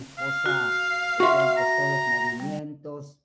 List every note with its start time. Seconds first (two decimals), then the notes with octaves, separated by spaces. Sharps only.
0.18 F5
0.46 F#4
1.20 F#4 E5 C6 C#6
1.57 A#5
2.40 G3